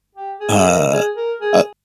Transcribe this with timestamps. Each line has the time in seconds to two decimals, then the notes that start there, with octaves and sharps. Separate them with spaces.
0.15 G4
0.40 G#4
0.54 G#4
0.65 A#4
0.90 G#4
1.16 A#4
1.40 G#4